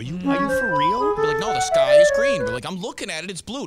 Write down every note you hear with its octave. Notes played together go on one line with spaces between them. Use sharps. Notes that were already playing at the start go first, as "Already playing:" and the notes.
C#4
C5
B5
G#4
A4
F#5
E5
D5
C#5
B4